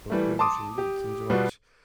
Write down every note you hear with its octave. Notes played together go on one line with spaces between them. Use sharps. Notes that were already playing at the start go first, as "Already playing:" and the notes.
E3 G3 A3
A5 C6 D6 D#6
G4
B2 G3 B3 F4 F#4